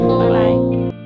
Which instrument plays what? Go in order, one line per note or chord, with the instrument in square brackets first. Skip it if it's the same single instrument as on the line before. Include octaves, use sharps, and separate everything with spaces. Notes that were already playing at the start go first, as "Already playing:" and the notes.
Already playing: [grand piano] A#1 A#2 F3 D#4 C5 [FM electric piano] A#3
[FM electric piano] C4
A#3